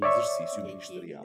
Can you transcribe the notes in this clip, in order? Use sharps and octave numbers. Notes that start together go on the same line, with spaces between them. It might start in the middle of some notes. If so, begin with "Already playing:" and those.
C#5 D5 E5 C#6